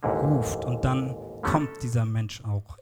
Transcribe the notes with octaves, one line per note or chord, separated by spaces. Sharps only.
A1 D#2 G#2 D3 A#3
D3 F3 G3 A3 B3 C#4
A4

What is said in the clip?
ruft und dann kommt dieser Mensch auch.